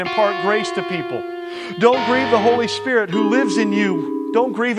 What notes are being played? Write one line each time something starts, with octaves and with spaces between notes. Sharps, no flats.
F4 F#4
A3 E4 G#4 F5 A#5
C4 C#4 D#4 G4 G#4 B5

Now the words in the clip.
impart grace to people. Don't grieve the Holy Spirit who lives in you. Don't grieve